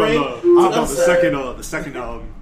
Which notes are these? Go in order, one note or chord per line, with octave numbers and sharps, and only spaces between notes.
F4
C5